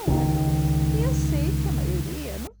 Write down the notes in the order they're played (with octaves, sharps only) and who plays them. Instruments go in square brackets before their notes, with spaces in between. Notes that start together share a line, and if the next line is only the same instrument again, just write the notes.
[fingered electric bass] C#2 D#3